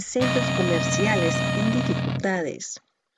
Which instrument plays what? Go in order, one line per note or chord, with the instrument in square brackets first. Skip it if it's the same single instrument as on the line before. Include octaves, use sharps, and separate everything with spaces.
[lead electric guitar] F#2 C3 [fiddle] D#5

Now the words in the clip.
centros comerciales en dificultades.